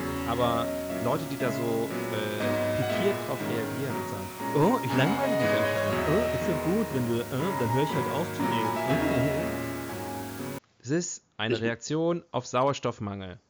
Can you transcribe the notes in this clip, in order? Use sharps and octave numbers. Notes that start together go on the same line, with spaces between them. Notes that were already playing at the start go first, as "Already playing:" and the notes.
Already playing: E2 C#3 F#3 C#4
B2 F#3 C#4 D#5
A#2 F#3 A#3 C#4 E5
C#3 G#3 C#4 E5
A#2 F#3 B3
G#2 F#3 B3 D#5
F#5
A#2 G#3 B3 E5
G#2 D#3 G#3 C#4
B2 F#3 B3 A#5
A#2 G#3 C#4 A#5
A#5
F#2 C#3 G#3 B3 G#5
F#5
D#5
G#2 E3 G#3 B3 D#5
C#5
D#5
C#5
E2 B2 F#3 D#5
E5
D#5
E2 D#3 G#3 B3
G#2 F#3 A#3
F#2 C#3 G#3 C#4 B5
A#5
G#5
A#5
G#2 D#3 F#3 A#3 B5
A#2 F#3 A#3 A#5
B5
G#5
E5
E2 C#3 F#3 A#3 C#4 E5
D#5
E5
A#2 G#3 C#4
G#2 F#3 A#3 C#4 G#5
C#3 F#3 B3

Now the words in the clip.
aber Leute, die da so äh, pikiert drauf reagieren und sagen, oh, ich langweile dich anscheinend, oh, ist ja gut, wenn du, äh, dann höre ich halt auf zu reden. Oh, oh. Das ist eine Ich- Reaktion auf Sauerstoffmangel.